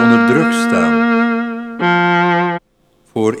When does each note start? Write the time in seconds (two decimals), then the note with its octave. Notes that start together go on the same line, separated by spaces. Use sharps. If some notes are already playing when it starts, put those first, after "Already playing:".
Already playing: A#3
0.39 A#3
1.81 F3